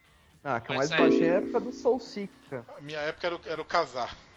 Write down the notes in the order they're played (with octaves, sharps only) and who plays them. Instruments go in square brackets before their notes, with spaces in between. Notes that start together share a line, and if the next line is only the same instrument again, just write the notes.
[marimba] B3 C#4 E4 G4 A4 B4